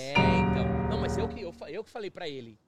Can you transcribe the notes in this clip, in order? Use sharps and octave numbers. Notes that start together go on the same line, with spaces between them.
D#1 C#2 F#3 A#5 D7 F7